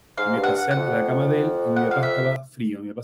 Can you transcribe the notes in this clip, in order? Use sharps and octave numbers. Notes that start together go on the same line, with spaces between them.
G#2 F5
G2
F#5
F#5
F2
F#5
F5
E5